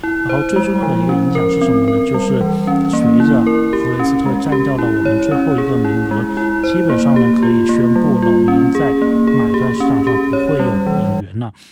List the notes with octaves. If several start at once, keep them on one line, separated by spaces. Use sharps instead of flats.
E4
C5
G#3
F3
C#4
A#4
C4
A#4
G3
E3
C#4
A#3
E4
A#4
G4
C#4
G#3
G4
E4
C#5
C#4
G#4
E4
G#3
E4
C5
A#3
G4
F4
A#3
G3
F4
C#4
G#4
A#3
G#4
G4
C#4
G4
C#5
G3
E3